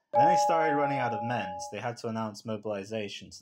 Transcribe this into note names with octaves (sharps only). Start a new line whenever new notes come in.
D5 G#5